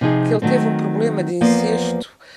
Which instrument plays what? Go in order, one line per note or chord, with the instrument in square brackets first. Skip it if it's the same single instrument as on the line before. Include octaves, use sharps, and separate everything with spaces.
[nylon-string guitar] C3 F3 D#4 G#4
D#3 F#3 A3 C4
E2 F3 A#3 B3 C5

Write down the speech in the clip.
que ele teve um problema de incesto